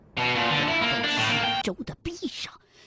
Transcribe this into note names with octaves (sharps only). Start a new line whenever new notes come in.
B2
A#2
D3
E4
A#3
D4
A2
A#3
G5